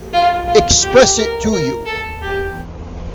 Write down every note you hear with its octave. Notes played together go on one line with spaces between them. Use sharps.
F4
F4
G4
A#4
A#4
A4
G4